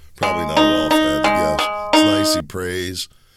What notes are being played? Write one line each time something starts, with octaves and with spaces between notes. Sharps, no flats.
G#3
D#4
D#4
G#3
G#3
D#4